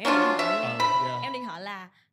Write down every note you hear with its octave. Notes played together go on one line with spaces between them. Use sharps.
F#3 C#4 D4 F4
E5
B5